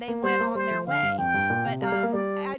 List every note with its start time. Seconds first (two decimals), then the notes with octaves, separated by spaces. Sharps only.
0.08 A#3
0.23 G3 C5
0.40 A#3
0.55 G3 C5
0.71 F3
0.87 D3 F5
1.03 G2
1.18 F2 G5
1.34 G2
1.50 A#2
1.66 C3
1.82 G3 F5
1.92 G3
2.03 A#3
2.13 G3 D5